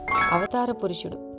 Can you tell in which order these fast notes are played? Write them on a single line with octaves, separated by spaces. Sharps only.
C7 C#6 E6 C#7 G#6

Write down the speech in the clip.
అవతార పురుషుడు.